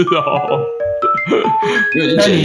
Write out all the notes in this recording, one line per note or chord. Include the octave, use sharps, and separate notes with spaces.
D6
F#5
A#4
D5
E6
C7
A5
G#4
G#6
D#7
B4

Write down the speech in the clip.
哦。因为已经那你。